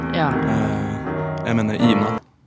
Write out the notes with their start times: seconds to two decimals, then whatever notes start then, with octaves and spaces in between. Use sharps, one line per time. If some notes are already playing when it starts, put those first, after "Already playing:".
Already playing: E2 C3 E3 A3
0.29 D2 C3 D#3
1.04 F#2 D#3 F#3
1.80 A2 F3 A#3 D4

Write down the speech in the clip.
Ja, Eh, jeg mener Ina,